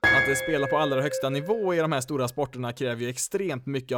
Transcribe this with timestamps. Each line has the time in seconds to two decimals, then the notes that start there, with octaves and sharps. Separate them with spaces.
0.04 C5 G#6 C7 C#7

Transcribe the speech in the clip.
Att spela på allra högsta nivå i de här stora sporterna kräver ju extremt mycket